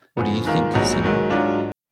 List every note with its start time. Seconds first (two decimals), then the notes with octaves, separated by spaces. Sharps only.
0.17 F#2 D3 F3 B3
0.45 G#2 D#3 A#3 F4
0.74 A#1 G#2 F#3 B3 D#4
1.01 G#2 D#3 F#3
1.30 G#2 F#3 D4 F4